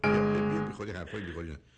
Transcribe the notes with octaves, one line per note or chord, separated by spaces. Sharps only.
G1 G#3 G#5 F6 D7